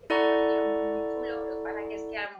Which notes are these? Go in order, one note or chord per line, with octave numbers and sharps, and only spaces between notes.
E4 A4 D5 F#5 A#5 C#6